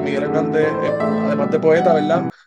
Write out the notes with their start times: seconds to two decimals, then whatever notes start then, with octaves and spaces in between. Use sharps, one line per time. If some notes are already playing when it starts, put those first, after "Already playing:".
Already playing: F#2 D3 F#3 A3 E5
0.24 F#2 D3 F#3 A3
0.61 A2 E3 A3 C5
0.74 C5
0.87 D5
1.00 A2 E3 A3 E5
1.37 B2 G3
1.76 B2 G3 F#5
2.14 C3 E3